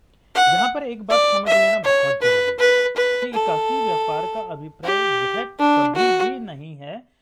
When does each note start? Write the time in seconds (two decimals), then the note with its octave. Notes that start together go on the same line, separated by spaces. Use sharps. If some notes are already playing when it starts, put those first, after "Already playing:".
0.35 F#5
1.10 D5
1.47 E5
1.85 C#5
2.22 B4
2.60 B4
2.97 B4
3.34 A4
4.84 G4
5.59 D4
5.96 F#4